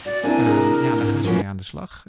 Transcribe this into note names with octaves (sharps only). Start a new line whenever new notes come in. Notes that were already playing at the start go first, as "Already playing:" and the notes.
F#4 D5
A#3 C4 D4 E4 G#5
C3 F#4 G#4 A#4
G#2
F2 E3 F#3 A#3 C#4 F4 F#4